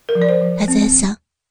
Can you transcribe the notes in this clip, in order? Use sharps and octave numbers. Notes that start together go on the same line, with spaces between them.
A#4
F3
D5
C5
F3
C4